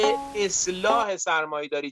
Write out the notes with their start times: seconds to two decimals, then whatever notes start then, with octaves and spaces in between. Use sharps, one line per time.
0.03 C#4
0.90 C#4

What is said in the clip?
اصلاح سرمایهداری.